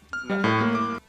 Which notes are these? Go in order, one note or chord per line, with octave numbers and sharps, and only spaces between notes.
F6
G3
A2
A#3
D6